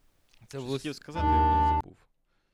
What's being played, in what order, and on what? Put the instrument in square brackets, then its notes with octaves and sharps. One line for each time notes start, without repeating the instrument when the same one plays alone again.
[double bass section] D#2 [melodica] D4